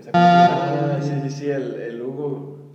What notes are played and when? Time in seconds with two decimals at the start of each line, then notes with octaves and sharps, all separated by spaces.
0.14 F3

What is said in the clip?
O sea, como que le Ah, sí, sí, sí, el, el Hugo.